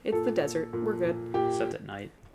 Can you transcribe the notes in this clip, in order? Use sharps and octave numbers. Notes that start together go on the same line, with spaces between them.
A#2 A4
A#2
A#2
A#2
A#2 G4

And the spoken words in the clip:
It's the desert. We're good. Except at night.